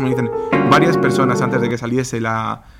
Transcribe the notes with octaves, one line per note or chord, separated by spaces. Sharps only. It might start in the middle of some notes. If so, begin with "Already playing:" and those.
Already playing: G4 G#4
A#4
A4
D3 G3 A#3 C#4 F4 F#4
F#4
F#4
F#4
G4
A4
A#4